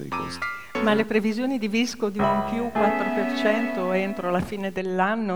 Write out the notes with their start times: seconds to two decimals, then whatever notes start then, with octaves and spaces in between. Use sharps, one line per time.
0.11 F2 A#5 D6 E6 D#7
0.42 D6 F6 B6 C7
0.75 F#2 B3 A4 C#5 C#7
0.89 C#3 G3
2.19 C#2 E5 B5
2.75 A3 B3 C#4 G#4 E5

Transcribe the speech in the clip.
di questo. Ma le previsioni di Visco di un più 4% entro la fine dell'anno